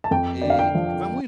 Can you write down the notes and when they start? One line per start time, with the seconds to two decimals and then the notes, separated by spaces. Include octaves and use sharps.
0.04 A5
0.11 F2 G5
0.41 D3 D5
0.50 F5
0.59 G5
0.75 F3